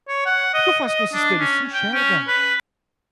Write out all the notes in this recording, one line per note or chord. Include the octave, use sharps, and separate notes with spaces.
C#5
F#5
D#5
D#5
D4
C#4
G5
C#4
B4